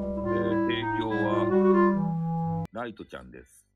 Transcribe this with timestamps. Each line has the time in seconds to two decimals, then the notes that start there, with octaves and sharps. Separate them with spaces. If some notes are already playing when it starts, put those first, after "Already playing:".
Already playing: C#2 G3
0.16 E4
0.21 A2 F4
0.44 F4
0.50 E4
0.64 A2
0.79 D#4
1.07 G3 E4
1.28 F4
1.50 G3 F#4
1.62 F#4
1.72 F4
1.93 E3
2.36 G2